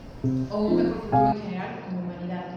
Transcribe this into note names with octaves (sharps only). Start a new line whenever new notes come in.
C3
F3 C4 D#4
C3 F5 G#5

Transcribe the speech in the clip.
O un mejor futuro en general como